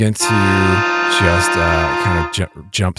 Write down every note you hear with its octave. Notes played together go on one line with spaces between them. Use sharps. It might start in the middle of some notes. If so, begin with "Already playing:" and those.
D#4 F4 A5